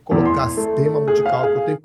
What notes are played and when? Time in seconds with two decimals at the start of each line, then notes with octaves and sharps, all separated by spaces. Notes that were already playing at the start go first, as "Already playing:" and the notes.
0.11 E2
0.25 C6
0.57 A3
0.86 A3
1.08 G#4
1.26 F5
1.43 G#4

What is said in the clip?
que colocar sistema multicálculo, eu tenho que